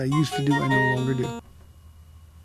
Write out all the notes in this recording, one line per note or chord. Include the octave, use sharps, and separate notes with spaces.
F#4 C6
G#4 F#5
F4 A#5
C6
G#3 A#5
A#3
A#3